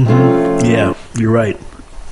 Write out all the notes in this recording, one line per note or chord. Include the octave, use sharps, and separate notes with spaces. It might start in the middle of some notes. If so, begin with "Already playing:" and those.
C3 F3 A3 C#4 F4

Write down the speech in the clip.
hmm Yeah, you're right.